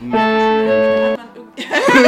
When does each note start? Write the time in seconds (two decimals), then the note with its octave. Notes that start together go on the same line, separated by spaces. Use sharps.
0.13 A3 A4
0.68 C#5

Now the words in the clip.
mhm. In der Grundschule, da hat man irgendwie.